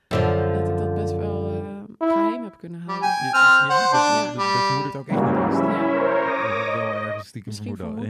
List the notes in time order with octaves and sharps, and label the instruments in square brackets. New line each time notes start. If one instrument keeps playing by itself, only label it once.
[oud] F#2 D3 F3
[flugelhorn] E4
[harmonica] G3
G5 G#5
C4 F6
C5 F#5
D4
G3
[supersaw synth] G#2 C#3 E3 F#3 G3 A#3
C#4 E4 E5
A#4 C5 C#5
C#5 D6 D#6 A#6
D#5